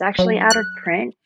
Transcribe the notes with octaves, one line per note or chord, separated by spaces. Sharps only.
F#3
F#6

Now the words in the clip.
actually out of print